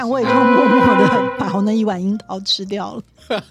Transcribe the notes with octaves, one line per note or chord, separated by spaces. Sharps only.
C4 B4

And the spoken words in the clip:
但我也就默默的把我那一碗樱桃吃掉了。